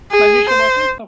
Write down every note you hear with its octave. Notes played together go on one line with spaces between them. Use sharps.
G#4
C5